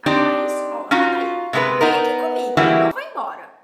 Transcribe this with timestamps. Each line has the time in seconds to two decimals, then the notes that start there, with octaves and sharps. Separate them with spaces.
0.06 C4 D4 D#4 G4 D5
0.91 C#4 D#4 F4 F#4
1.53 C3 G#3 B3 F#4 B4
1.81 B3 D#4 A#4
2.57 E3 G3 A#3 E4 F#4 G#4